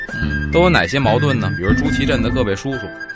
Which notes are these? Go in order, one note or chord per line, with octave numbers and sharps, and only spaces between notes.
D2
G#2 D3
D1 G1 B3 C4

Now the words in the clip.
嗯。都有哪些矛盾呢？比如朱祁镇的各位叔叔，